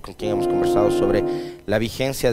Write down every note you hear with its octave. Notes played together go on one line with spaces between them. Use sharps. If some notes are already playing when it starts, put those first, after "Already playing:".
D3 D#3 C4 D#4 F4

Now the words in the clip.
con quien hemos conversado sobre la vigencia